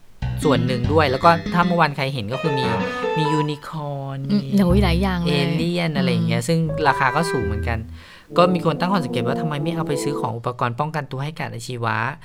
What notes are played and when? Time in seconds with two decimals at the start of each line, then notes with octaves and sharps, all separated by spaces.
0.22 B1
0.42 C4
0.55 E3
0.67 G#3
0.84 F#2
1.06 G2
1.22 G2
1.46 G#3
1.62 G3
2.34 D#5
2.45 A4
2.63 F#2
2.80 B3
3.03 A4
3.25 B5
4.69 C#2 B2
6.66 G#1 C#5
6.85 G4 B5
7.41 E2
8.30 A2 D3
8.72 F3 B3
9.08 F3 A#3
9.57 E2 G#2 E3
9.89 A3 B3 E4 F#4 B4